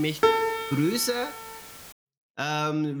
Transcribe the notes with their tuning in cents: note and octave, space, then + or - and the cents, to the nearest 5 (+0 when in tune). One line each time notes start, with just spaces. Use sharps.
A4 +30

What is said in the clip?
möchte, größer, ähm,